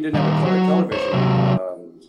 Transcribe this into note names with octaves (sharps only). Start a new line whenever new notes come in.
D#3 G3
F#3
C5 C#5
C3 F#3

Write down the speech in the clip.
didn't have a color television, um,